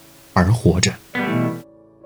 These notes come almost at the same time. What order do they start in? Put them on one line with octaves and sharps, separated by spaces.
B3 G3 A3 E3 B2